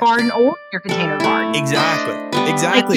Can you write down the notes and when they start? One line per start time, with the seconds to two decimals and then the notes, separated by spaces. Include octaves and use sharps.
0.19 D5
0.89 G3 A4
1.20 A3 E4
1.75 D4 C5 D#5 B5
2.32 G3 B3 B4